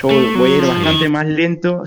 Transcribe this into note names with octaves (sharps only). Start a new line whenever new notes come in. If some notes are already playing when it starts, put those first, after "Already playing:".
A3
F#3
F3
D#3